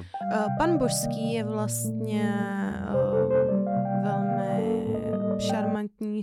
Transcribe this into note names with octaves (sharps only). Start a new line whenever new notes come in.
G5
G3 F5
G5
C3
D#5
D#3 D5
A#3
A#2
A#2
A3
A3
G3
F2
C3 C5
A4
A#3
C5
G3 D5
F5
C3
G5
D#3 G5
F5
A#3
D5
A#3 A4
A2
D#5
G3 D#5
D5
A2
G5